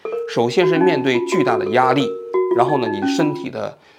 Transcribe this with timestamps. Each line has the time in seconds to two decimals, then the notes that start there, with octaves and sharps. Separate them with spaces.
0.05 A4
0.12 A#4
0.63 F#4
0.75 C#4
0.81 D#4
1.15 F4
1.32 F#4
1.49 A4
1.66 A4
1.83 A#4
2.00 A#4
2.34 F#4
2.51 F4
2.68 D#4
2.86 D#4
3.02 C#4
3.20 F4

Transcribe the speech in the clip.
首先是面对巨大的压力，然后呢，你身体的